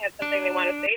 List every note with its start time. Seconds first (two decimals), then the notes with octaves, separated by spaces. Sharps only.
0.22 D4